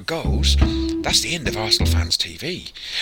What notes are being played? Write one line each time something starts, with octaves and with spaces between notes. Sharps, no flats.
C#2
E4
E4
F4
E2